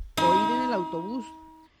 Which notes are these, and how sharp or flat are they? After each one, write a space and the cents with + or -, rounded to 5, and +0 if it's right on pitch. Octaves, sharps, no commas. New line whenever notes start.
D#4 +40